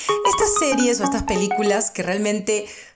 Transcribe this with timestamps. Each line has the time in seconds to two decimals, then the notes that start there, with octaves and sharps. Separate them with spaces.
0.09 G#4 C#6
0.25 B5
0.33 C#6
0.40 G#4
0.56 D#6
0.72 C#4
0.80 F#6
1.04 C#4 C#6
1.28 A5
1.35 G#4
1.51 F#5
1.66 G#4